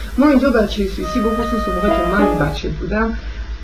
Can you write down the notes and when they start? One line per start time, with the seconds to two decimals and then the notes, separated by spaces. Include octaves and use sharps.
1.03 D#5
1.88 E4 F5
2.19 D4 G#4